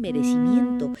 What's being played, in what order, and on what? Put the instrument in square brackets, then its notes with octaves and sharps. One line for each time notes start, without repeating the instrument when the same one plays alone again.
[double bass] B3